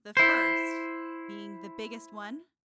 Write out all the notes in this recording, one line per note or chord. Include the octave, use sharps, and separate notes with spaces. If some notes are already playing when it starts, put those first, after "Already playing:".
E4 C5